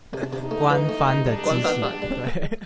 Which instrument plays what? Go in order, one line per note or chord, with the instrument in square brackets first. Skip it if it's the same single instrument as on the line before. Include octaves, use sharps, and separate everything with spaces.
[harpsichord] C3 [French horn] D4
[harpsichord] C3
[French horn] D#4
[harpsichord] A3
[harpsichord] E3 [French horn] D#4
[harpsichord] A3
C3
[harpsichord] G3 [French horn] D4
[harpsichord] G3
B3
G3
G3